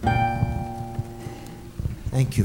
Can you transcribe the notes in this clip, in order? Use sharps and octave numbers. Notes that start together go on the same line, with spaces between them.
A#2 G5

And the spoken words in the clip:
Thank you,